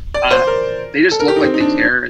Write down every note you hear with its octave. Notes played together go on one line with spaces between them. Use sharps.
D5
C5
A#4
A4
A#4
G4
D#4
C4
D#4
D4